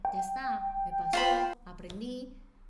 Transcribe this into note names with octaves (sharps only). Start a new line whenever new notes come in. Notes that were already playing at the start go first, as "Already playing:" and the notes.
G5
F4 C5 B5